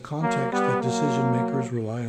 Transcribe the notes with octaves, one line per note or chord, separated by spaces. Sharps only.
F#3 A#3
G3 B3
F#3 A#3